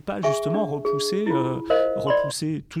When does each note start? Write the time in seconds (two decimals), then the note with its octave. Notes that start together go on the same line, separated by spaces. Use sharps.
0.23 G#4 E5 G#5 C#6
0.54 D4
0.85 G#4
1.26 E4 F4
1.70 A#4 C5 D#5 F5
2.07 D5 B5 C6